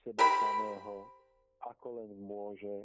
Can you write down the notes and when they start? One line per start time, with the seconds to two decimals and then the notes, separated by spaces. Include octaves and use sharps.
0.19 G4 A#4 C5 B5